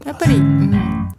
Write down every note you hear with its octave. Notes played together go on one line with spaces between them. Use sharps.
G#1 D3 E3 C#4
A1 F#2